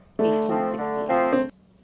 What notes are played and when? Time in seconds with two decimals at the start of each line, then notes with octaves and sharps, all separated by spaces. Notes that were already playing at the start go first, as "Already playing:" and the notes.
0.19 D3 A3
0.48 F3 C4
0.79 D3
1.08 F3 C4
1.33 C4